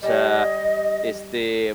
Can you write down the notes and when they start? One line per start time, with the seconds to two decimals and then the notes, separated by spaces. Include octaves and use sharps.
0.03 G3 D5 D#5 G#5